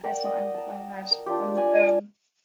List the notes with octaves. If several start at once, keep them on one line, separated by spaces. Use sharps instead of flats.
A#4 D5 F#5 G5
D#5 D6
A5 A#5
A#4
D4 F4 G4
D5 G#5 A#5